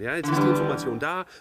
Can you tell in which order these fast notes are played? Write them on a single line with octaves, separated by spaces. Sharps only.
D3 E3 B3 G3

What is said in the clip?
Ja, jetzt ist die Information da,